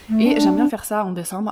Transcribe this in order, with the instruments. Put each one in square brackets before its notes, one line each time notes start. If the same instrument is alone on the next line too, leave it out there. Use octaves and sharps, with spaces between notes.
[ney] A3
D4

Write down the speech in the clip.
et j'aime bien faire ça en décembre.